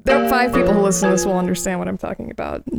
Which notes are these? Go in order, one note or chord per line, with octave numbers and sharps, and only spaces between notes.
A#3 G4 A#4 D5 F5 G#5
F3 F4 A4 B4 C#5
F4 B4 G#5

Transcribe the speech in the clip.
There are five people who listen to this will understand what I'm talking about.